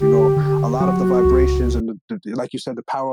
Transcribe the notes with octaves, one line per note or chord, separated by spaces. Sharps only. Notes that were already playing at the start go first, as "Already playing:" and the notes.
Already playing: D3 G4
D3
F#3 F#4
C#2